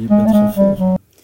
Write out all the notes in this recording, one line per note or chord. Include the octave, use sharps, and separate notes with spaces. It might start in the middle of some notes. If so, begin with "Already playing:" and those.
G#3
A3
G#3
G3
F#3